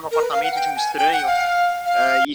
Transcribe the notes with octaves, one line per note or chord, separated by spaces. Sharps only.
A#4
B4
F5
F#5
G5
G#5
G5
F#5
F5
F5